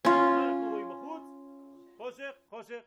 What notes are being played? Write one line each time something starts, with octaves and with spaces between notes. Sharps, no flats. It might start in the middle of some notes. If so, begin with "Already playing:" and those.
C#4 F4